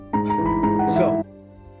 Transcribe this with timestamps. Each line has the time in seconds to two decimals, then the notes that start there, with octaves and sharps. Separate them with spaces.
0.13 G#2 A#5
0.30 A#5
0.38 E3
0.46 B5
0.63 G#2 A#5
0.79 F#5
0.87 E3
0.96 E5